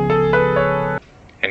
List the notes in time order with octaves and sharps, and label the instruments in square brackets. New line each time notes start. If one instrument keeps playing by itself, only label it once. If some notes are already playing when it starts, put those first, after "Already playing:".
Already playing: [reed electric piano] C#2 C#3 F3 B3 [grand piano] G#4
[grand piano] A4
B4
C#5